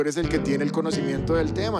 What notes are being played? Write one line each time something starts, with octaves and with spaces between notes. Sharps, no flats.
C2 D3
D#3 G3 A#3 C4
D#3 F3 G3 G#3
G1 C2 A#2 F#3
G1 E2 A2